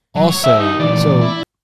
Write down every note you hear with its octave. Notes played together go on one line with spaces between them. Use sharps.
F#3
C#5
G4 A#4 E5
D#4
A#2 E3 D5
E4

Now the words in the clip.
Also, so